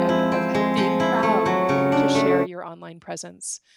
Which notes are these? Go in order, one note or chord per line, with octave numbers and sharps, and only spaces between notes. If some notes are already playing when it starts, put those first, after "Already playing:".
Already playing: F3 G#3 C4
E4
C4
G#3
F3
E4
A3
F#3
C#3
D4
A3